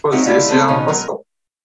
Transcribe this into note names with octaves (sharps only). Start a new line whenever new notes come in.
G#3 C4 D#4 C#5 E5 F#5
G#3 A3 E4 G4 D5 F5
A3 B3 C4 A4 C5
B2 D#3 C#4 D#4
F#3 G#3 A#4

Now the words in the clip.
fazer seja a natação.